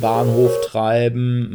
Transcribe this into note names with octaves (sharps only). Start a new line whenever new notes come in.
A#4
G#4 C5
A#4 C#5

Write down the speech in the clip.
Bahnhof treiben,